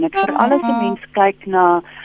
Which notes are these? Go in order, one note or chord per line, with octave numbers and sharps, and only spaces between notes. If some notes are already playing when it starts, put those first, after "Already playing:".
G4
D4
A3
F4
A#3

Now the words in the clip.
Dit vir alles 'n mens kyk na